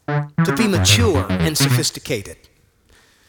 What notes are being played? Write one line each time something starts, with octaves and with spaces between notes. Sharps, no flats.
D3
E3
C#3
B2
G#2
F#2
G#2
F#2
F#2
F#2
E2
C#3
B2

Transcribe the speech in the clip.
to be mature and sophisticated.